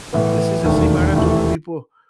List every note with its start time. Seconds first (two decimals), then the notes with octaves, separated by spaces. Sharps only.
0.13 A2 E3 B3
0.64 E1 D#2 D#3 A3
1.16 C3 E3 A3 E4